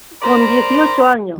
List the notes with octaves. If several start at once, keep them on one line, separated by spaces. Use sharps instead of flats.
A#4 C5 D5 A#5 B5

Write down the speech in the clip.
con 18 años.